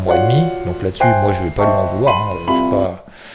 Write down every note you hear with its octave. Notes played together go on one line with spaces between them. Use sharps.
F4 F#4 C#5 D5 F5 F#5
C5 E5 G5 G#5 F#6 C7
C5 D#5 E5 G5 A5 C#6
B5 C6 D#7 F#7
C2 C3 F4 B5 F#7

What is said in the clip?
mois et demi. Donc là-dessus, moi, je vais pas lui en vouloir. Hein. Je ne pas,